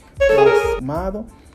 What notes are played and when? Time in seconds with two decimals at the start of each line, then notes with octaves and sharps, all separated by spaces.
0.21 C#5
0.29 A4
0.37 G#4
0.46 A#4